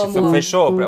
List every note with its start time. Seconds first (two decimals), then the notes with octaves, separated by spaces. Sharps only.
0.15 F#3
0.22 E3
0.68 F#3